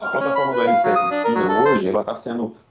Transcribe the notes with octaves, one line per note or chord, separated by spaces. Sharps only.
F6
C#4
B5
B4
F5
F#3
D#6
D4
A#4
F#3
A4
C5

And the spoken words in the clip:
A plataforma do R7 Ensina hoje ela está sendo